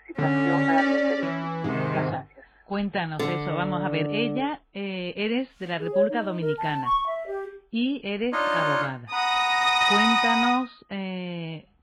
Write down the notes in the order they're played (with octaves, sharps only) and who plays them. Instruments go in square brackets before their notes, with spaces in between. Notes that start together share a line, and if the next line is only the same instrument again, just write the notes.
[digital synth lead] D3 [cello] C#4
[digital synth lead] D5
E3
[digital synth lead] G#2 [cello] C3 D#3
[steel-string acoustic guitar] D3
[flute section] G#4
C#5
D#4
A#4
A5
C#6
E5
G4
[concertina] D4 D#4 F4 C#5 D#5
[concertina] F#5 A#5 B5 [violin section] D#6 A#6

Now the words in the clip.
situación realmente difícil. Muchas gracias. Cuéntanos eso. Vamos a ver. Ella, eh, eres de la República Dominicana y eres abogada. Cuéntanos eh,